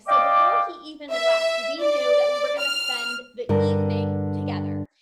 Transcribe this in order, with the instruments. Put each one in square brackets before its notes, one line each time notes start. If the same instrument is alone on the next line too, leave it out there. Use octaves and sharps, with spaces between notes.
[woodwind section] D5 D#5 F5 G5 D6
[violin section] E5
D5
F6
[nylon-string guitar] G2 D3 A#4